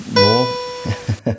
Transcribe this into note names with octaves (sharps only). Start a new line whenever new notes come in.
B4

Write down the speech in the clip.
nå